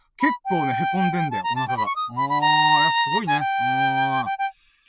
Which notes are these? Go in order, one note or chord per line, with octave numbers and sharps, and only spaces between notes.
B5
G5
A5
A#5
A5
G5
B5
C#6
D#6
B5
B5
A#5
G#5
G5
G5
G5